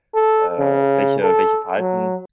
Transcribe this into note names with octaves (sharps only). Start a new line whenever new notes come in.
A4
C#3
A4
F#3